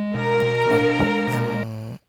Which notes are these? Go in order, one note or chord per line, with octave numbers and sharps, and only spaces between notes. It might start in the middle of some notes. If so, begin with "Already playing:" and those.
Already playing: G#3
B2 A#4
B2
D4
G#3
B2